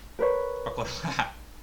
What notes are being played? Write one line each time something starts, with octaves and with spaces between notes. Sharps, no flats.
A#4 B4 C#5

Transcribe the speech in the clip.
ปรากฏว่า